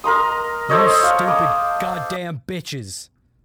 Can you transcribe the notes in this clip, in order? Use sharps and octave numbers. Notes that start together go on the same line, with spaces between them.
A#4 A#5 C6 D#6
A4 C5 C#5 D#5
F5
D6 D#6